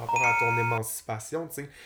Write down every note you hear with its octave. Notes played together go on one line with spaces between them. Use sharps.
A#5
D#7
F6 C#7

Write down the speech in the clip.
rapport à ton émancipation, tu sais.